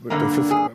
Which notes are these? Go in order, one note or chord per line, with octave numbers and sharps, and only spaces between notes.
G2 D3 F3 A#3
G#4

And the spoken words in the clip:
das ist,